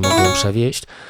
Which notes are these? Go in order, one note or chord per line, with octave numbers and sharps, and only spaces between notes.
C#4
E4
F#4
C#4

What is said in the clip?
mogę ją przewieźć,